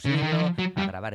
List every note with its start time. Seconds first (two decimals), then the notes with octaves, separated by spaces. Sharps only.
0.05 C#3
0.14 D3
0.22 D#3
0.32 E3
0.41 F3
0.59 F#3
0.78 G3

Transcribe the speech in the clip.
siglo, a grabar